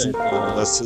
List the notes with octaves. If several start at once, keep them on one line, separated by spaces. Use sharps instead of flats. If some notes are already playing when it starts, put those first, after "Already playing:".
A#4
F5
A4
G4
A#5